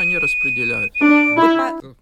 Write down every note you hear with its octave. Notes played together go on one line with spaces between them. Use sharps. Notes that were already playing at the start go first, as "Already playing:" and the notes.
Already playing: D#7
D#7
D4 D7
E4